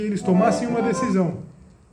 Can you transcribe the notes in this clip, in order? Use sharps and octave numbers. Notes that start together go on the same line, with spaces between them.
B2 A3 B3
G#2 B3 D4 E5 A5
D3 D#3 F3
F#2 G3 C4 A#4
G#2 D#3 C5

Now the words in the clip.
eles tomassem uma decisão.